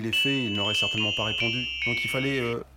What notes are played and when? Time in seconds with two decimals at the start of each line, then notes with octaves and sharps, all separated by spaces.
0.13 E7 F#7
0.55 F#7
0.65 G7
0.75 E7 F#7
0.98 D#7 F7
1.39 D7 E7
1.82 C#7 D#7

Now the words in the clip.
les faits, il n'aurait certainement pas répondu. Donc il fallait euh,